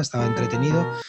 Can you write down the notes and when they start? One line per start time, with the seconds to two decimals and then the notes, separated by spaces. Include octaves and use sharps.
0.19 G3 A4
0.36 F#3
0.53 F3 A#4
0.71 B2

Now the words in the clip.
estaba entretenido,